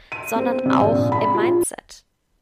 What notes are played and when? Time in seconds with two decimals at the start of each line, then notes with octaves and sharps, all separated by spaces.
0.12 D#7
0.35 C4
0.66 C3
0.81 A#1
1.12 B5
1.35 F4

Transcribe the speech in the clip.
sondern auch im Mindset,